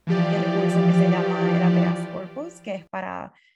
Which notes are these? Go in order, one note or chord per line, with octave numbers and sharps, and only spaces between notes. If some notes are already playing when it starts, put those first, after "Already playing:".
E3 F3 G4 D5